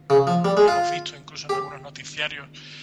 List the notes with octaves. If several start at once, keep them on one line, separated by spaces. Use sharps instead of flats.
C#3
F3
G3
G#3
F4
G4